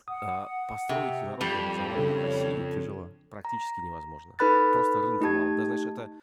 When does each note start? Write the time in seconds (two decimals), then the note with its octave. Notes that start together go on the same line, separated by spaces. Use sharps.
0.08 F#5 D#6
0.89 C3
1.41 F2 G3
1.95 C#3 D4 A4 C#5
3.45 A#5
4.39 D#4 A4 B4 B5 F#6 A6
5.21 A3 D#4 G4 A5 G#6